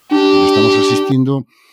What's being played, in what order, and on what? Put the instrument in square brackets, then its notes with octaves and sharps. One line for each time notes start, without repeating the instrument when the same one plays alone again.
[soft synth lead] D4 [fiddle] G4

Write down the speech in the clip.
Estamos asistindo